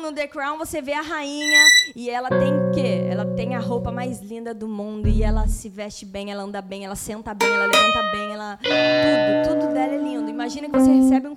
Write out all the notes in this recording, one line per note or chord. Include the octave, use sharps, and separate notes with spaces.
B6
B2 F#3 C5 C#5
D1 A2
A#4
D#5
D4 B4 D#5
C4